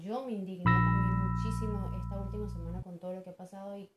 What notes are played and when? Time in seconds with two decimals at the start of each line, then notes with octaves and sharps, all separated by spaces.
0.65 A#1 B5 E6 A#6